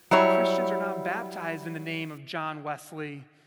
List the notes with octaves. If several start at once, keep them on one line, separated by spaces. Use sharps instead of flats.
F#3 G3 E4 C#5